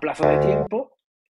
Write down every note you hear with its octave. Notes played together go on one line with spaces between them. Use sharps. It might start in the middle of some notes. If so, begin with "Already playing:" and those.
D2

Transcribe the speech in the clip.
plazo de tiempo,